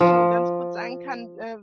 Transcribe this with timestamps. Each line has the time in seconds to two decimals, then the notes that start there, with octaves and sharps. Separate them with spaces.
0.01 F3